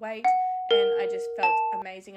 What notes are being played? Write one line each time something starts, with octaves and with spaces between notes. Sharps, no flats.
F#5
A#4
A5